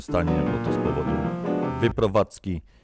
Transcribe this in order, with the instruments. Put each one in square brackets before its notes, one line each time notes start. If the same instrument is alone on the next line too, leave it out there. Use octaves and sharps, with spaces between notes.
[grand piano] D3
F#3 B3 D4
A#2
F#3 B3 D#4 G#4
C3
E3 G3 A#3
F3
G#3 B3 D4 F#4
C3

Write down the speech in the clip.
stanie, bo to z powodu wyprowadzki,